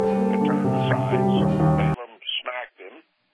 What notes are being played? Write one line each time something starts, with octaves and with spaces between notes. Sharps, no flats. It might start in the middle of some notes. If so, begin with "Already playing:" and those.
Already playing: G3 A4 C5
A#3
D3
C3
C3
G3
D#2
D#2